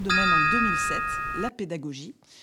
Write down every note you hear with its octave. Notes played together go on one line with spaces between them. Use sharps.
D#6 F6 G#6 A#6 D#7 E7